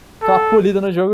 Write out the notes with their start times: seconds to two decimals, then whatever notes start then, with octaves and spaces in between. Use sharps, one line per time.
0.22 A4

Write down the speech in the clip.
aquela polida no jogo.